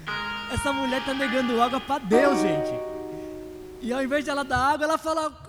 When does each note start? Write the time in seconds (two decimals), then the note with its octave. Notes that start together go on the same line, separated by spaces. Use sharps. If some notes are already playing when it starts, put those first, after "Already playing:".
0.08 G#3 A#4
0.89 G4 G#4
1.22 D4
2.12 D#4 F#4 G4 C#5 F#5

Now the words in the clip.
Essa mulher está negando água para Deus, gente. E ao invés de ela dar água, ela fala: